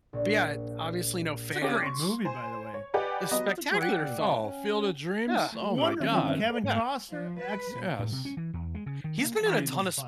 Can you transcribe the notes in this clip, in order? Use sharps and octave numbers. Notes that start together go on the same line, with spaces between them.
A#1
C#4 D4 G4
C6 C#6
C5 G#5
C#5
G4 B4 D5 D#5 F#5 G#5
F#3 B3 D#5
D5 F#5 G5 F#6
C#4
D#4
A3
C#4 G4 E5 D6
D#3 C4 C#4 E5
A4 B4 D5
G#2 A3
F3
B4
A2
C3
C#4
E3
E2
G#3
C#3
D#3
A#3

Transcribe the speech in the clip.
but yeah, obviously no It's fans. a great movie, by the way. A spectacular film. Oh, Field of Dreams. Yeah. Oh my God. Kevin Yeah. Costner, excellent. Yes. movie. He's been in a ton of spot.